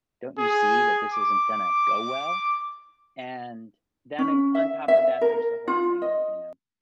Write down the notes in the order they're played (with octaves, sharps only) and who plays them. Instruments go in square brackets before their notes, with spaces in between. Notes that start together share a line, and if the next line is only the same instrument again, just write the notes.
[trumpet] G#4
D6
[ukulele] C#4
E5
E5
A#4
F4
D#5